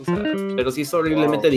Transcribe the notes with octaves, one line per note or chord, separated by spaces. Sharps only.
F3
G#3
D#4
G3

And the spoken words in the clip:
O sea, pero sí es horriblemente Wow.